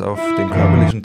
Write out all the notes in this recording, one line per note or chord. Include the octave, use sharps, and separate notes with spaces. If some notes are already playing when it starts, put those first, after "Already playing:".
E4
F#2 D3 E3 F3 A#3